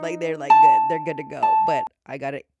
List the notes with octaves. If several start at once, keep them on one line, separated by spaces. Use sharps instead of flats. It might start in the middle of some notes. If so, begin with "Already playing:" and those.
Already playing: D#4
A5
A5